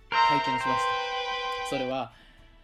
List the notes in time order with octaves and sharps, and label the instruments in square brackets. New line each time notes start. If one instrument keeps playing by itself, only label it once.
[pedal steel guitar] A#4 C5 E5 [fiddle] A#5 C6
[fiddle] B4 G5 [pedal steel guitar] C5